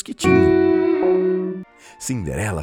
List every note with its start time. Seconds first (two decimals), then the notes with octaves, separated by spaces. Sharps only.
0.24 F#2 E4 F#4 D7
1.02 F#3